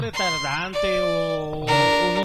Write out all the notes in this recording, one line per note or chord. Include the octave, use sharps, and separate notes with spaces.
C6
D5
D4 A#4